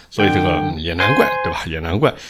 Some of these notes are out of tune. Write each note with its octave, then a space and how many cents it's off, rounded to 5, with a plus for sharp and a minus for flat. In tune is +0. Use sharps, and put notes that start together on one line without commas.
D3 +35 G5 +0
C5 -25 G#5 +0 C6 +0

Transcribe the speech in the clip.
所以这个也难怪，对吧？也难怪。